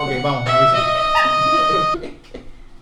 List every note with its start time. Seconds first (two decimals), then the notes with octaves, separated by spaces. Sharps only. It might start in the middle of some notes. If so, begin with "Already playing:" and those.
Already playing: F#5
0.46 E5
0.74 D#5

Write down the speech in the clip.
Ok, vamos, avísame.